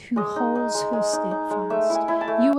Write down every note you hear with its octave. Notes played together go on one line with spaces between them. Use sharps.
G#3 D#5
D#4
D#4
G#3
G#3
D#4
D#4
G#3
A3 E5
E4
G#5
E4
A5
A3